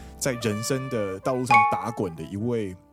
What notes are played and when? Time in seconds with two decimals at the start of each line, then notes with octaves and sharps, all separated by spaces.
1.51 G#5 C#6 C#7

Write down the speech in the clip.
在人生的道路上打滚的一位。